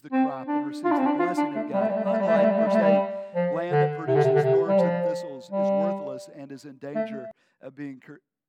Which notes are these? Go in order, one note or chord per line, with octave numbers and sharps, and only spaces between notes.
C4
D4
F4
D4
C4
D4
F4
D4
A3
G3
A3
G3
A3
G3
A3
G3
A3
G3
A3
G3
A3
G3
A3
G3
F3
D3
C3
D3
C3
D3
C3
G3
F3
G3
A3